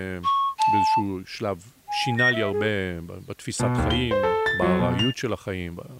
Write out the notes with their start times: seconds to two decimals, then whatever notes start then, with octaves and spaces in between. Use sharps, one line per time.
0.24 C#6
0.59 A5
1.88 G#5
2.16 A#6
2.32 E5
2.52 G#4
3.59 B2
3.78 D#2
3.90 G7
4.11 C5
4.23 A4
4.46 A6
4.62 F#3
4.79 B2
4.99 F7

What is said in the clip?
שבאיזשהו שלב שינה לי הרבה בתפיסת חיים, בארעיות של החיים,